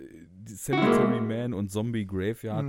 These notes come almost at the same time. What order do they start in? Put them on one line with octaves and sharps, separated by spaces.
F#4 E4 G#3 A#3